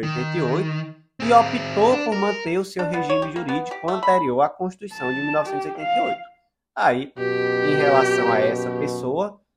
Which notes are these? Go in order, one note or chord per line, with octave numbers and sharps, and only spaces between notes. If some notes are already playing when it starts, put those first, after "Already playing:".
D#3
C4 G#4
D4
A#4
D4
B3
C#5
G4
A#3
B3
G4
A3
B5
A5
G4
F5
F#2 B2 G4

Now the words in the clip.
88 e optou por manter o seu regime jurídico anterior à Constituição de 1988. Aí, em relação a essa pessoa,